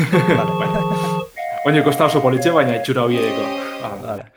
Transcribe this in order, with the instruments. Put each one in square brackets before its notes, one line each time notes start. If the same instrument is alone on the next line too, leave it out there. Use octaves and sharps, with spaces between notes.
[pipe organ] D#3 F3 G#4 A5 C#6
D#5 F5 F#5
C#5 F5
[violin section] C#4 G4 C5 D#5 D#6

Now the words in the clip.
vale. bai. Oino, kosta oso politxe, baina itxura hori edeko. Vale.